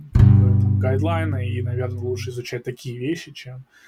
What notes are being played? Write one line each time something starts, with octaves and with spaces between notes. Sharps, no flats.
G2 B2